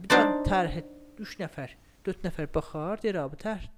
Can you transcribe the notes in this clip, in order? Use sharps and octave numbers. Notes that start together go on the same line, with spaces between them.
D4 D#4 C5 D5